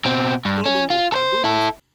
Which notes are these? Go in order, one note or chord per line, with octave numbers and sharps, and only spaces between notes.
B2 C4
G2
C#4
F4
A4 C5
E4 A4